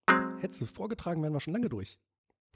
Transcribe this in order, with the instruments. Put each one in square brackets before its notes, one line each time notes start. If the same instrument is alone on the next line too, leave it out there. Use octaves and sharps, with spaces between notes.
[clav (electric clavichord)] F#3 G#3 C4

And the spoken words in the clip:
hättest du vorgetragen, wären wir schon lange durch.